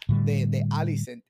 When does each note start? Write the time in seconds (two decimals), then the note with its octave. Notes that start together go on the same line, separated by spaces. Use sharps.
0.09 A2 D3 G3